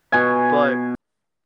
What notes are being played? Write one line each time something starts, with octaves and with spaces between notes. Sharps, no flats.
B2 G#5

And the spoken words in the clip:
but